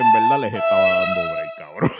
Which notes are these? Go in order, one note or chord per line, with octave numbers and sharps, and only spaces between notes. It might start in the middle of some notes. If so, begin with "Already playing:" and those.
Already playing: A5
E5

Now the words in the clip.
en verdad les estaba dando break, cabrón.